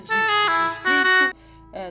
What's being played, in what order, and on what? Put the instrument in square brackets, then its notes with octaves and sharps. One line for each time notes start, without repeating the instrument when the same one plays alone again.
[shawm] A4
G#4
E4
F#4
F#4